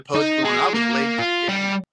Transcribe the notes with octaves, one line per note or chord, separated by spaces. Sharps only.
D#4
G#3
A#3
F4
G3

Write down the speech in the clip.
post malone i was late to the game